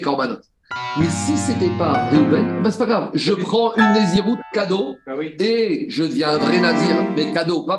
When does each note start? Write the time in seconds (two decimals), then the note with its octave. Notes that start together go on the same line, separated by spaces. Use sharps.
0.71 F#4 B5 F6
1.01 G2 A#2
1.94 G#1 F#5
2.15 G#2 F3 C4
3.78 E5 F#5 A5 E6 G#6 A6
6.37 F#3 G3 A#3 E4 F4 G4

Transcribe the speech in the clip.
corbanotes. Mais si ce n'était pas Réhouven, ben c'est pas grave. Je prends une naziroute cadeau Ah et je deviens un vrai nazir, mais cadeau, pas